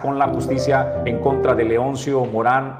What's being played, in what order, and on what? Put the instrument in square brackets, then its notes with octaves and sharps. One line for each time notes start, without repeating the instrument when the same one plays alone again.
[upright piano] E2 C3 E3 E5
C5
D5
D5
E2 C3 E3 D5
A#4
G4
E4